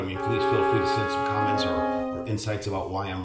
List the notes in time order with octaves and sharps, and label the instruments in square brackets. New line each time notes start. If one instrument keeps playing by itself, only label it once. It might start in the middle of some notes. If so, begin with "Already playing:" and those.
[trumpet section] C#4 G#4 [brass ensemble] G4
[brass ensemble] C4 D#5